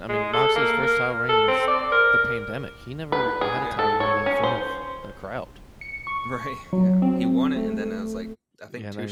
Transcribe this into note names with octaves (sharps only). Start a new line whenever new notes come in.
G#3
A4
A#3
A#4
A4
C4
D5
A#4
B4
G#4
A4
C#5
C#4
C5
C#7
C#6
F#3
C4
A3